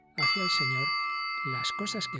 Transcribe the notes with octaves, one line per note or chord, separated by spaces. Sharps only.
D6 E6 C7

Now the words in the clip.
hacia el Señor, las cosas que